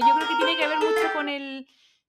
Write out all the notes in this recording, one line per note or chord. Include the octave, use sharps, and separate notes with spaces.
A#4
A#4
C5
A#4
A4
F4
G4